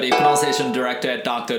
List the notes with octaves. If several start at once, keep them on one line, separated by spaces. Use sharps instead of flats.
A4 B4 F#5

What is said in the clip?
D, Pronunciation Director at Dr.